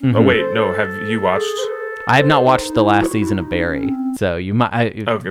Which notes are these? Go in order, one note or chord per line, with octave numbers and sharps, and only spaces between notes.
C#4
A4
C5
A4
A4
G#4
C5
A4
C5
D#4
E4
F#4
E4
D#4
C#4
C4